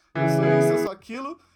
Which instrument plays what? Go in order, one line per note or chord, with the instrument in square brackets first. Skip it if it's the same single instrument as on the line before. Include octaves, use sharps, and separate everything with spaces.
[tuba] C#3 [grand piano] E3
[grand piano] B3 E4 G#4
E3